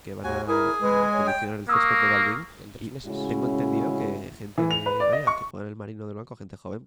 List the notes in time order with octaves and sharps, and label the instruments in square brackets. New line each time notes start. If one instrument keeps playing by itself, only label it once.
[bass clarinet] D#2 [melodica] F#4 G#5
[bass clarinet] E4 [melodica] G#4 G#5 [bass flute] A#4
[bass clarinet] G#3 [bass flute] B4
[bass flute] C#5
[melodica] G5
[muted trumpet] A#3 [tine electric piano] C#6 D#6 E6
[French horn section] A2 C#3 G#3 C#4 E4 F#4
[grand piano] E3
F7
B4
D5
D#5
C#6